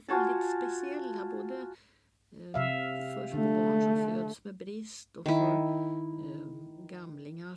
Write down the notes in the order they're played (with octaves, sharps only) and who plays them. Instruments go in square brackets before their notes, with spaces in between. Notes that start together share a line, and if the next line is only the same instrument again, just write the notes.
[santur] F4 F#4 G#5 A5
[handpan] C3 E5 F5
[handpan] D3 [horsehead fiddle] A3
[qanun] D#3 E4